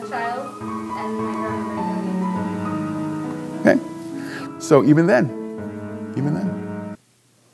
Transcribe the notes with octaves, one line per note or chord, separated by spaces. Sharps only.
G#3 E6
D#6
G#3
D#6
A2
C#6
A2 B5
A2 C#6
B5
C#6
A2 B5
F#3 A5
F#3
B5
G#2
D#3 D#6
D#3
B3
E4
E4
C#3
E4 E6
E4
E4
A3
G#2
A3
F#3
G#2